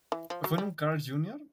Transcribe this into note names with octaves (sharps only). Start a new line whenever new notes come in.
E3
F3
F#3
G3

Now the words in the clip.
fue en un Carl's Jr.